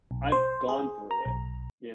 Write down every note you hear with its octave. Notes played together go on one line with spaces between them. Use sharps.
B1
C5
G#4
A#5
B1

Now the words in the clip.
i've gone through it you